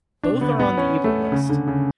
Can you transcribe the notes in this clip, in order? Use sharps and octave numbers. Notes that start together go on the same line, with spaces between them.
D4
B3
B3
C#4
A3
C#3
D3
C#3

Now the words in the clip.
Both are on the Ebert list.